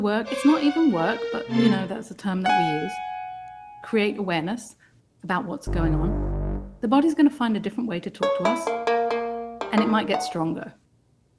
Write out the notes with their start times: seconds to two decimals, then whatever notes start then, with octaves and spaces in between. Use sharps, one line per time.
0.23 C5 C#5 D6
0.54 F#5
0.89 A#4
1.46 C3 A#3 A4 C6 A6
2.46 F#5 G#5
5.67 G1
8.23 C#5
8.45 E4
8.67 A#3
8.87 A#3
9.11 A#3
9.61 G3
9.78 D#3
10.14 F#5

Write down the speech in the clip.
work, it's not even work, but you know, that's a term that we use. Create awareness about what's going on. The body's going to find a different way to talk to us, and it might get stronger.